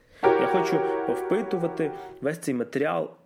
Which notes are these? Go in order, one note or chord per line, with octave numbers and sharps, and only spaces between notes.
E4 F#4 G4 A#4 C#5